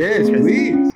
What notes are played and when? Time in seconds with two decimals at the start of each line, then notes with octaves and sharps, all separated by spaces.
0.09 G#4
0.18 A3
0.25 B3
0.42 D4
0.58 F4
0.73 C#4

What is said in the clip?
yes, because- please.